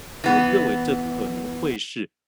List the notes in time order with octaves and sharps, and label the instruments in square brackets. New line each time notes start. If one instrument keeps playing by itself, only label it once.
[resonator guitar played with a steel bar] E3 B3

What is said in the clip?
我认为这可能会是